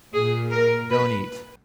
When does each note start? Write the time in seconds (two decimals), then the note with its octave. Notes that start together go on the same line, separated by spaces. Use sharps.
0.13 A#2 G#4
0.52 A#4
0.90 B4